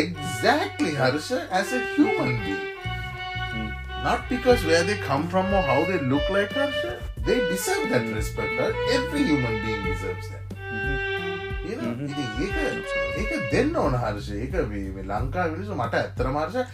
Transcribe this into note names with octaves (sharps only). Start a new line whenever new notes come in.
F#4
F#4
G4
A4
G4
F#4
F#4
F#4
G4
C#5
D5
D5
B4
A4
A4
B4
A4
G4
F#4
G4
C#5
C#5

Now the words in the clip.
Exactly harsha as a human being. Mm. not because where they come from or how they look like harsha they deserve that respect huh? every human being deserves that Mhm. you know ඉතින් ඒක Absolutely. ඒක දෙන්න ඕන හර්ෂ ඒක මේ- මේ ලංකා මිනිසු මට ඇත්තරම හර්ෂ